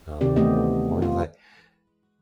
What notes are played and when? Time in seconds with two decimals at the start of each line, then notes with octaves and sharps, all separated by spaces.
0.21 C3 D#3 C4 G4 D5
0.36 E3 A3 B3 C4 G4 D#5
1.02 F4